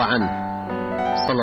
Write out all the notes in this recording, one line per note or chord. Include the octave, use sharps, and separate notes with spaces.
G2 F#5 A5
F#3 B3
E5
F#5
G5
A5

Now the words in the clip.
عنه صلى